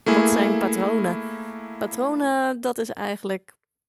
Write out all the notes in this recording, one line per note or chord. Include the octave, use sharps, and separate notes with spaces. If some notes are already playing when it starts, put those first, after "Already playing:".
A3 A#3 E4 G#4